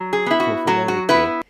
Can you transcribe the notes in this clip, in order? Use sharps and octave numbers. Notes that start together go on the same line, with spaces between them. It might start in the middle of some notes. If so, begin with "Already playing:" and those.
Already playing: F#3
G#4
B3 E4
F#4
F#3 F#4
F#4
B3 E4 B4